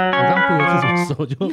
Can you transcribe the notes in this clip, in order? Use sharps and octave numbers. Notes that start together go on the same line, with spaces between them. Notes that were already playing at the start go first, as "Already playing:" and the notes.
Already playing: F#3
C#4 C#5
C#4 B4
F3 C#5
F3 D5